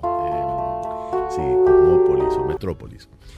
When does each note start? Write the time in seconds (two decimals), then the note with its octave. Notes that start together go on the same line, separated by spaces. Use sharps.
0.03 A3 F4
0.32 A3
0.58 A3
0.85 A3
1.13 A3 F#4
1.39 F#3
1.66 A3 G4
1.93 F#3
2.20 D#4